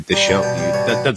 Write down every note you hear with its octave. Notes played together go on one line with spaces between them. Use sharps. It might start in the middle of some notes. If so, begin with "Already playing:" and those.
G3 A#5
B2 A#5
B2 G5
G3 G5
B2 C#5
B2 B4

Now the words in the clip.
the show? Do you, th- does